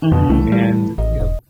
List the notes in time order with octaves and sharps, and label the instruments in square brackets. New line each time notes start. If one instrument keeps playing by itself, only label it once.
[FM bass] F2 [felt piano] B2
[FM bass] C2 [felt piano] E3 A3
[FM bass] G3
[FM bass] A1 [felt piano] D#5
[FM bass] E1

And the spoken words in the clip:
Mm-hmm. And you know,